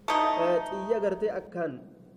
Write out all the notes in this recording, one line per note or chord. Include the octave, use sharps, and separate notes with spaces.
A3 D#4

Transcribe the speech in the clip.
xiyya gartee akkaan